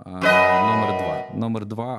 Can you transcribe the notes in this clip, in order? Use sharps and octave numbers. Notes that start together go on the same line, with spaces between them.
F#2 B4 D#5